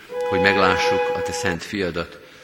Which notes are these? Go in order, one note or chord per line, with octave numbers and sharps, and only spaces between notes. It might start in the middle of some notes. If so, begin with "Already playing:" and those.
B4 G#5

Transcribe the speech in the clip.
hogy meglássuk a Te szent fiadat,